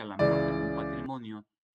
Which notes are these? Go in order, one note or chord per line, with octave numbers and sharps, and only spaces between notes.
C#2 C#3 E3 D5